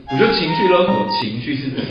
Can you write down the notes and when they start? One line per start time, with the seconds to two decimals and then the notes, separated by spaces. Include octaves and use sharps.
0.09 F5 G#5
0.49 A#5
0.87 G3 A#5
1.07 A#5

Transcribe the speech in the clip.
我觉得情绪勒索情绪是